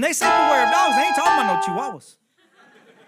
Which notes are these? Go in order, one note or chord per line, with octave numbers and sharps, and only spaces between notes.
E4 A4 F5 G#5
G4 A5